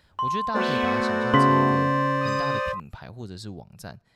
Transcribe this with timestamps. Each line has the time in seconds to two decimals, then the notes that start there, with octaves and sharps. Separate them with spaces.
0.19 C6
0.54 A3 B3 F#4 C5 D5
1.34 C#3 C6 B6
2.21 D#6